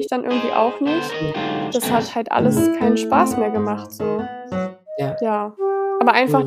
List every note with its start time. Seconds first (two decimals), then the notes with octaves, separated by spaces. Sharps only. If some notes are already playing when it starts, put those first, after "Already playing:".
0.30 G#4 C5 D#5
0.86 D3 B3 C5
1.10 A#4 C#5 D#5
1.34 G#2 D3 F#3 F4 G4
1.82 F#2 B2 D3 G#3 A3 C4
2.38 A2
2.57 E4
2.81 A3
3.12 C4
3.31 B3
3.55 G#2
4.00 D#3
4.19 B3
4.52 F#3
4.87 D#5
5.58 G4